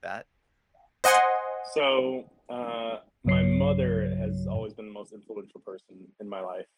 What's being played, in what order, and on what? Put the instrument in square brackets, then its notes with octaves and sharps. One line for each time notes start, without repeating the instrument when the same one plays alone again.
[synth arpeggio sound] C5 D#5 F#5 G#5 C6
[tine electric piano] B1 G2 C#3 F#3 C#5 C7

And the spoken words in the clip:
that? So uh, my mother has always been the most influential person in my life.